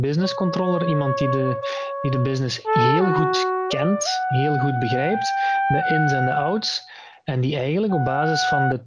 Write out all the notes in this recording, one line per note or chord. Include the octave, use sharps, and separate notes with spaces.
C#5
C#5
A4
F#4
D5
F#5
G5
F#5
F#5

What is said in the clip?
business controller iemand die de, die de business heel goed kent, heel goed begrijpt, de ins en de outs, en die eigenlijk op basis van de